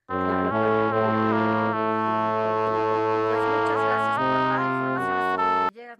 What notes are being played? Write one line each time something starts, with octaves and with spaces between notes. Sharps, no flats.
F#2 C4
A2 C#4
A2 C4
A#3
A2 A3
A#3
C#4
C3 D#4
F4
F#2 F#4
A4